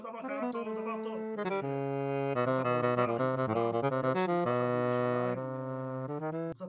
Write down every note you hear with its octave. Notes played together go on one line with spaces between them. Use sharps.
C4
C#4
B3
A#3
A3
G#3
F#3
G3
C#3
B2
C3
B2
B2
B2
A#2
C3
C3
A2
A#2
A#2
C#3
C3
C3
F#3
F3
B2
C3
D3
D#3
E3